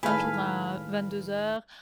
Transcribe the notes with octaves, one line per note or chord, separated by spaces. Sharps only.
A2 D#3 G#3 G#4 A4 B4 F5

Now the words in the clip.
un jour à 22h,